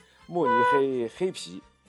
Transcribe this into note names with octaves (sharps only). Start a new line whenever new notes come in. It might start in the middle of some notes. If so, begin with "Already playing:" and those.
B4